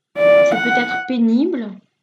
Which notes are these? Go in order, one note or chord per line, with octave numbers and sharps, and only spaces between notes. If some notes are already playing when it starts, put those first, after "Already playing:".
D5
F#5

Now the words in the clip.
c'est peut-être pénible,